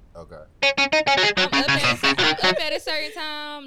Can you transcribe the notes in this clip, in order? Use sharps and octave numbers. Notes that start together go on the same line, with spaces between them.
C#4
C#4
D#4
C#4
F#3
G#3
F#3
C#3
C#3
B2
C#3
F#3
D#3
F#3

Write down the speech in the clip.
Okay. I'm up at a cer- I'm up at a certain time.